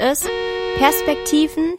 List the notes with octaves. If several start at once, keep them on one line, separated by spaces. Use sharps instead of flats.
F#4 A#4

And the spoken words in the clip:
es, Perspektiven